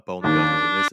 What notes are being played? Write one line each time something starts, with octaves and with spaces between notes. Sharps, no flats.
D#2 D4